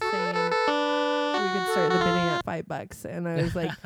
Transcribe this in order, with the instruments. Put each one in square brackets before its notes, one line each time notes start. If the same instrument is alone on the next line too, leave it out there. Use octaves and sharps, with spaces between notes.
[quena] F#4 [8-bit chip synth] A4
[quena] G#4
B4
D5
[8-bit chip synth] A4 [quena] B4
[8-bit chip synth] A4
D4
F#4
[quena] A4
[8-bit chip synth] F#4
F4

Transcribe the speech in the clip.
saying we could start the bidding at five bucks and i was like